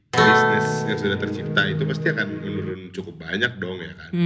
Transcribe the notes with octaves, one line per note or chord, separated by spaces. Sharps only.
B2 D#3 G#3 A3